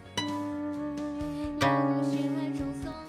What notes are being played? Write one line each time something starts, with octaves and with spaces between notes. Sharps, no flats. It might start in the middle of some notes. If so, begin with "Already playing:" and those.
D4 B5
C#3 G4